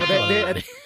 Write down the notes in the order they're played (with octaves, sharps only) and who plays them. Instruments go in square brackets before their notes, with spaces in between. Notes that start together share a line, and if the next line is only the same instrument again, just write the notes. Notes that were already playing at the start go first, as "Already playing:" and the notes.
[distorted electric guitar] F4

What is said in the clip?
och Jag håller det, med det, dig